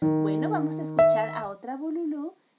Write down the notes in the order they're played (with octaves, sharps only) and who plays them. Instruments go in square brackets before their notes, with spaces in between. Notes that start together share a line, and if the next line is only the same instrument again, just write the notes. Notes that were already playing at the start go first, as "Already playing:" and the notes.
[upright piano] D#3
[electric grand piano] E5